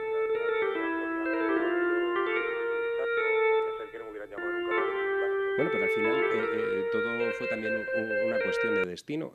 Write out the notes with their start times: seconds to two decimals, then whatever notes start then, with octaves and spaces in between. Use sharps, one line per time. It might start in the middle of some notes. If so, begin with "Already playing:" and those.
Already playing: A4
0.30 A4
0.35 A#4
0.49 A4
0.62 G4
0.75 E4
1.26 C5
1.33 A#4
1.40 A4
1.49 G4
1.56 F4
2.16 G4
2.27 A4
2.36 A#4
3.17 A4
4.38 F4
4.71 A4
4.78 G4
5.59 A4
6.04 E4
6.13 F4
6.22 G4
6.30 A4
6.40 A#4
7.20 C5
7.43 C5
7.65 C5
7.88 C5
8.11 C5
8.35 C5
8.41 A#4